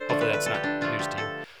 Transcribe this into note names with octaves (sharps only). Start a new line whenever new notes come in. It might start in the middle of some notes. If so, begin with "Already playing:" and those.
Already playing: D4 A4 C5
D3 F3 A3 D5
B4
B4
A4
G4
D4
D3 F3 A3 F4
G4
A4